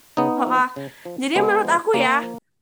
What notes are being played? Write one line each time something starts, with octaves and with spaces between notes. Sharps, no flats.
C#3 B3 D#4
F3
C#3
F3
C#3 G#3 B3
F3
C#3 A#3
F3